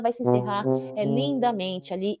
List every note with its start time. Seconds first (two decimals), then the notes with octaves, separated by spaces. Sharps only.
0.25 B2
0.64 C3
1.02 C#3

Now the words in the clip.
vai se encerrar é, lindamente ali